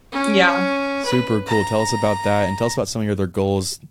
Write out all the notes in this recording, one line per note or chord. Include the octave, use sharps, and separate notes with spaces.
C#4
B4
A#5